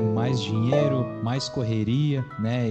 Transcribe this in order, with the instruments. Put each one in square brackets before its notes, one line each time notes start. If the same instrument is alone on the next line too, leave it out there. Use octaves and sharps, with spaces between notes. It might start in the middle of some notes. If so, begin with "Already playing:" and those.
Already playing: [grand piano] F3 A4
G2
E3
D5
A2 D#5